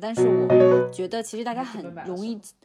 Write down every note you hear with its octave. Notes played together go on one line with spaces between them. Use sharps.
B2 F#3
B2 F#3 D#5
C#5
B4